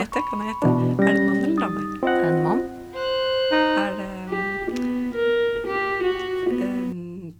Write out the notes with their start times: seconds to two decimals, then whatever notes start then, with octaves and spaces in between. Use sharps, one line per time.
0.12 B5 C#6
0.62 B2 E3 D4
0.99 G3 C#4 A#6
1.57 D#4 D#6 A6
2.03 C4 F4 D#5 F#5 A#6
2.94 C5 F#6
3.52 D#4
4.29 G4
4.71 B3
5.14 A#4
5.67 G4
6.03 F#4
6.49 B3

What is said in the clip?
på. gjette? Kan jeg gjette? Er det en mann eller en dame? Det er en mann. Er det um, um,